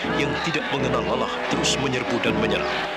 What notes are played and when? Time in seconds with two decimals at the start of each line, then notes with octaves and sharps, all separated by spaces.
0.04 C#2 C#3 E3 A3 B3
0.23 D4
0.60 B3
0.70 D4
0.78 C#2 C#3 E3 A3 C#4
1.05 A3
1.15 B3
1.51 C#2 C#3 E3 A3 B3
1.70 A3
1.88 B3
2.06 C#4
2.25 C#2 C#3 E3 A3 E4
2.43 F#4
2.58 F#4
2.62 G#4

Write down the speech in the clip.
yang tidak mengenal lelah terus menyerbu dan menyerang.